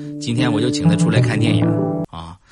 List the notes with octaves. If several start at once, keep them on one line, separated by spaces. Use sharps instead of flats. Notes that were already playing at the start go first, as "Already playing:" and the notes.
Already playing: D3
D3
E3
E3
B2
A2 D3
E3
E3
G3